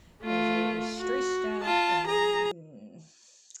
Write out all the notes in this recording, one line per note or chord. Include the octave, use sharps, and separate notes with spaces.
A3 F4
F#4
F4 A5
G#4 A#5